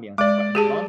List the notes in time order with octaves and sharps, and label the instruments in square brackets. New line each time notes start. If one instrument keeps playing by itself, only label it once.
[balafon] G#3 [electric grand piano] D5 D6
[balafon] G4 G#4 A5